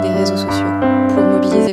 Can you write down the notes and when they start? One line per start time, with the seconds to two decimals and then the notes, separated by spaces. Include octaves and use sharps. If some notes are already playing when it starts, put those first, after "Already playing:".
Already playing: G2 E5
0.14 G3
0.48 G2
0.82 C4
1.17 D4
1.51 A3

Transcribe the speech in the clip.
des réseaux sociaux pour mobiliser